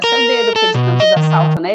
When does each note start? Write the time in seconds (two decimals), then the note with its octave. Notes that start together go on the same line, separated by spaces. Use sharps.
0.04 A#4
0.56 A4
0.75 B2
1.00 D#5
1.17 D#3